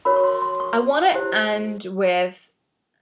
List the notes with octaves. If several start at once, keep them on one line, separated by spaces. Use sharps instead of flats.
F#4 A#4 C#5 B5
C#6
C6
C6
C#6
E4 G4 C5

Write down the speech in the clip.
I want to end with